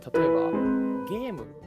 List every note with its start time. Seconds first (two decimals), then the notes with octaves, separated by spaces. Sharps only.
0.14 E3 B4
0.53 G#3 C4